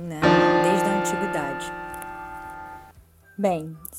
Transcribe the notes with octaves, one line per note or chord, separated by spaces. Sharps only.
D#3 F3 D4